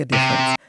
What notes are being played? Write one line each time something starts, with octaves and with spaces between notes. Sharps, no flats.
C3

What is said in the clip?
a difference.